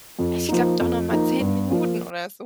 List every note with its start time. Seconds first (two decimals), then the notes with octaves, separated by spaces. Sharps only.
0.19 F2
0.49 F3 A#3 D#4
0.80 F2
1.10 F3 A#3 D#4
1.40 G2
1.70 F3 A#3 F4